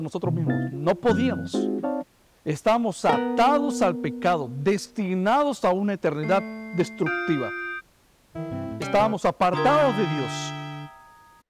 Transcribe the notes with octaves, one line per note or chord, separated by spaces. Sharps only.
B2 D#3
C3 B3 D#4 E4 F5 A6
F4
F#2 E3 C4 F#6
G#3 C4 D#4 F4 F#4 G#4
C4 D#4 C#5 D5 F5 A5
B3 A#4
A3 C7
F4 D#6 G6 D7
D#3 E3 E4
G2 C3 E3 C4
A2 A3
C3 G3 C#4
C#3 B4
D3 F4 A#4 E5 G5 A#5 D#6 G#6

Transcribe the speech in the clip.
nosotros mismos. No podíamos. Estábamos atados al pecado, destinados a una eternidad destructiva. Estábamos apartados de Dios.